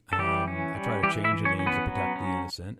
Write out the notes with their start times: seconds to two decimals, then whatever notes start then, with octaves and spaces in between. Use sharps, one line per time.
0.13 A4
0.19 E3 G3 G4
0.48 C#4
0.75 G3
1.03 E3 G3 G4
1.24 E4 E5
1.31 E3
1.45 C#4 C#5
1.59 C#4
1.66 B3 B4
1.87 F#3
2.16 C#4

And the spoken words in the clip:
Um, I try to change the names to protect the innocent.